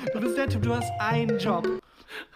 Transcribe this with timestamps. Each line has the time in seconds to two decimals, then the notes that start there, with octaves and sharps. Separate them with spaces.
0.07 C5
0.26 F4
0.48 G2
0.63 A#2
0.81 F5
1.11 D3
1.29 A#4
1.46 A3
1.64 F#4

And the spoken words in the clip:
Du bist der Typ, du hast einen Job.